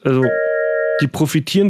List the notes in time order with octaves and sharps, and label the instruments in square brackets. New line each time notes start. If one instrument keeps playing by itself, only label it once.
[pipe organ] A#4 C#5 D#5